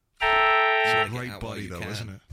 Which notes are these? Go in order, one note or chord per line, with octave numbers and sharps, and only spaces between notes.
A4 E5 G5 A#5